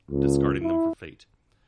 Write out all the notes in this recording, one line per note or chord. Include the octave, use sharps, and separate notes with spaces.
C#2
E4